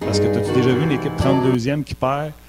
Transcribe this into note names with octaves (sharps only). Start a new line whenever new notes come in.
G2 D#4 G#4
D#3 D4 F#4
G#2 C3 E3
F#2 F#3 D5 A5